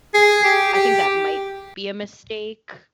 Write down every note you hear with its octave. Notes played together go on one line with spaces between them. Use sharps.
G#4
G4
G4